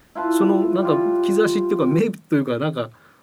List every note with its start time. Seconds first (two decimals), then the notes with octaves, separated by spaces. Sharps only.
0.15 E4 F4 B4 A5
0.82 G3 F4